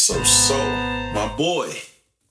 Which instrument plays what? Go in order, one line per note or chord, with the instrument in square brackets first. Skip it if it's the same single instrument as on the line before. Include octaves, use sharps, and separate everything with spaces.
[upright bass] G#1 B2 [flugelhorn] B3 [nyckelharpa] C5 A#5 [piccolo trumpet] A5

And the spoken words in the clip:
So, so my boy